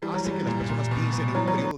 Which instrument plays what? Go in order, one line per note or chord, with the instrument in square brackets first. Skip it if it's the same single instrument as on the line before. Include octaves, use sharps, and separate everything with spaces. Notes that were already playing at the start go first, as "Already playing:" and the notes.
[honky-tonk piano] E3 G3
F#3
E3 G3
A#2
A#2
B2
B2
E3 F#3
F#3